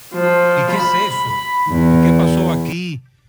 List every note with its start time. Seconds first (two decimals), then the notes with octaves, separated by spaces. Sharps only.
0.15 F3
0.71 B5
1.68 E2